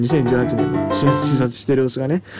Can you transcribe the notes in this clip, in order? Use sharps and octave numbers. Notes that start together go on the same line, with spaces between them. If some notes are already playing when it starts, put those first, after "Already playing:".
E2 F#4
E2 F#4
D3 E4
D3 F#4
G2 E4
G2 C5
D3 C5
D3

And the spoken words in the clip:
2018年の視察してる様子がね。